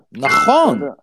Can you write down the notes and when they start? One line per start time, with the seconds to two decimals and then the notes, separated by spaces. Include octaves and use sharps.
0.25 C7
0.28 F#6
0.30 E6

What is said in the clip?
נכון.